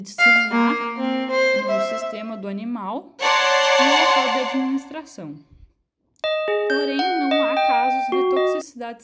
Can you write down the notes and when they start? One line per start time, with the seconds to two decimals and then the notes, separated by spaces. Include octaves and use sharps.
0.19 F5
0.51 A#3
0.97 C4
1.30 C5
1.69 E5
3.21 C#5 D5 F#5 A5 A#5 C6
6.24 D#5
6.48 G#4
6.70 G6
6.99 F#5
7.31 D#5
7.57 G5
8.12 F#4
8.37 D#5